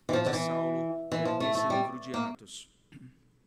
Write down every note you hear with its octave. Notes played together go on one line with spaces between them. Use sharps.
E3
F3
D3
E3
E3
F3
A3
A3
G3
A#3